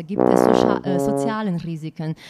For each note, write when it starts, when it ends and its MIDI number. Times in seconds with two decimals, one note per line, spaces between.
0.17 0.73 35
0.85 1.27 49